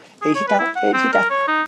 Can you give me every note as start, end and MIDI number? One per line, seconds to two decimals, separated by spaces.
0.22 0.33 68
0.35 0.47 73
0.48 0.57 71
0.59 0.70 64
0.76 0.90 78
0.93 1.11 60
1.13 1.26 70
1.30 1.46 73
1.47 1.63 63